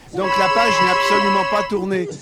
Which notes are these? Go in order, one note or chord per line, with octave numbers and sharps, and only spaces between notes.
C#5 B5 C6 E6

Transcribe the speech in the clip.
Donc la page n'est absolument pas tournée.